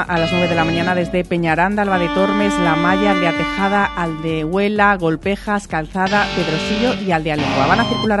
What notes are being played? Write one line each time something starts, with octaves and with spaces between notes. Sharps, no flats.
G#2 C3 C#4 G#4 E5
D4 D5
G3 A4
F2 G#2 C3 G#3
C6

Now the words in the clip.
a las 9 de la mañana desde Peñaranda, Alba de Tormes, La Maya, Aldea Tejada, Aldehuela, Golpejas, Calzada, Pedrosillo y Aldea Lengua. Van a circular